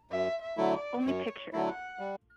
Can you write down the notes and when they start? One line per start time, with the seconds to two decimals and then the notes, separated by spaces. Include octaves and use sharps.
0.11 F#2 E5
0.42 E5
0.57 D3 F#3 A3 E4
0.74 D5
1.05 F#2 C#5
1.53 D3 F#3 A3 E4
1.68 F#5
1.99 G3